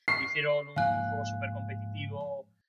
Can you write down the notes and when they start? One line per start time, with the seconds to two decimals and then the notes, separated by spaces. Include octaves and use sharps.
0.08 C#6 C7
0.76 G#2 F3 A#3 F5 G#5 F#6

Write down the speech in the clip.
hicieron un juego súper competitivo